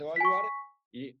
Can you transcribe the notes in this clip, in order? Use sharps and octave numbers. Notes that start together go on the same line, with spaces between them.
G#5 C#6 B6